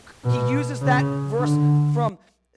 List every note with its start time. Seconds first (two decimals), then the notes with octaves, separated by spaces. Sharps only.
0.24 B2
0.81 C#3
1.39 D3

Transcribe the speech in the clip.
he uses that verse from,